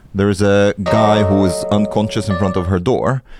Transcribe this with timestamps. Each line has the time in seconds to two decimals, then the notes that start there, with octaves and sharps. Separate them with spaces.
0.86 F#3 G3 A3 D#5
2.31 D5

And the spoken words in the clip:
There's a guy who is unconscious in front of her door,